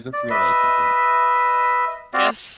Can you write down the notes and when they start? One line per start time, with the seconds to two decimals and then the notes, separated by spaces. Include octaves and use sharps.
0.13 D5
0.30 B4 D#5 E5
2.13 C4 F#4 D5 F5